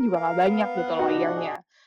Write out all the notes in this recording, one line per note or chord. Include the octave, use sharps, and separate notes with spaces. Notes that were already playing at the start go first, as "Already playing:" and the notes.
Already playing: A#4
F5
B3
F#5
D#4 F#4
D4
G#4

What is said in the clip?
juga nggak banyak gitu lawyer-nya,